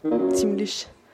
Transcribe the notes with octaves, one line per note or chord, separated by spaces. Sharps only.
D#3
A#2
F#2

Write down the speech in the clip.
ziemlich